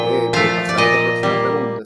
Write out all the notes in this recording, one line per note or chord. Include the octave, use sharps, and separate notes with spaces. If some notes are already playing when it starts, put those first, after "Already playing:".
Already playing: A#2 F3 G5
F3 A3 F5
D5
A#2 D#5
G3 A#3